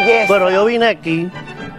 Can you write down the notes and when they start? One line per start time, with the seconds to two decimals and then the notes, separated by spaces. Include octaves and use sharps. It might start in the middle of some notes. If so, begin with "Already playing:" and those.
Already playing: G5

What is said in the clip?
Pero yo vine aquí